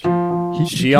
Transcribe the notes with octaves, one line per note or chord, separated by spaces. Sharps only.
F3
F3